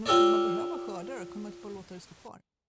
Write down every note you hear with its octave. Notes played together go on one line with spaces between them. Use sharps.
F4 G4 A4 A#4 C#5 D5